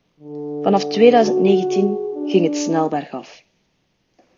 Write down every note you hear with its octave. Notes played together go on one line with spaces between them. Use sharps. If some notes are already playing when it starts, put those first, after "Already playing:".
D3
F#4
G#4
D4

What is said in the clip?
Vanaf 2019 ging het snel bergaf.